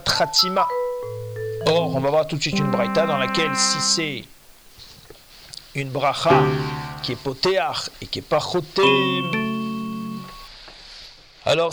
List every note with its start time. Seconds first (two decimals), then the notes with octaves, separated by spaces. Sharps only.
0.14 A5
0.39 E6
0.57 B5
0.70 B4
1.03 A2
1.36 A4
1.61 E3
1.79 C4
2.53 G3 C4
6.30 D2 C3 G4
8.83 C#3 F#3 C4 B5 C#6 D#7 E7 G7
9.33 A3 A6 D7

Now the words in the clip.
de Khatima. Or, on va voir tout de suite une braïta dans laquelle si c'est une bracha qui est Poteach et qui est pas Hotem, alors